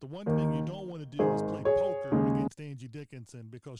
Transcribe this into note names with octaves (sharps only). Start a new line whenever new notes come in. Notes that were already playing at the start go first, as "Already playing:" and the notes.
D#2 D#3 A#3
G#1 G#2 D#3 G#4
G#4 C#5
D#2 C#3 G#3